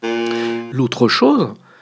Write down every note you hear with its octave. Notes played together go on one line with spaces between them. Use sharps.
A#2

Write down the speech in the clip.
L'autre chose,